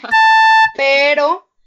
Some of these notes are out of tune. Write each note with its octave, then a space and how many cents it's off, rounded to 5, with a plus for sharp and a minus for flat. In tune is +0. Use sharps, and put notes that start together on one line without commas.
A5 +10